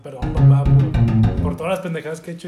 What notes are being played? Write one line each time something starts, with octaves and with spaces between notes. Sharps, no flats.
D#3
C#3
C#3
D#3
A#2
A2
F#2
F2